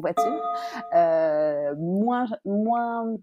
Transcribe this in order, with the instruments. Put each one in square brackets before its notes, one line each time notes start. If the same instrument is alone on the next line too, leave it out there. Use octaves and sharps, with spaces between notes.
[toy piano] A4 F5 D#6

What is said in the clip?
voiture, euh, moins, moins,